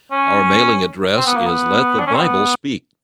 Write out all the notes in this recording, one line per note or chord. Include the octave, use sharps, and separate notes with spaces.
C#4
C4
B3
A#3
B3
D4
C#4
C4
B3